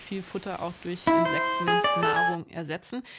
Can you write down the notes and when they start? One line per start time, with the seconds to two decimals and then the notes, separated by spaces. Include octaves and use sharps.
1.07 E4
1.25 C5
1.68 G#4
1.84 D5
2.03 A4
2.16 G#5